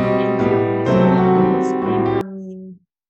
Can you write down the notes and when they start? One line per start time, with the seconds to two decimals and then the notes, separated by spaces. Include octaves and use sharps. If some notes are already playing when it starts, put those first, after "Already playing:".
Already playing: B2 G3 C4 D#5
0.39 A2 G3 B3
0.86 C3 F#3 A3 C4 C5
1.02 A4
1.18 F#4
1.34 D#3 G3 C4
1.82 A2 G3 C4 F#4
2.06 G4